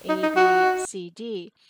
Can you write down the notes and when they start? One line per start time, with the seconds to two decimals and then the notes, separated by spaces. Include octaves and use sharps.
0.09 D#4
0.23 D#4
0.36 F#4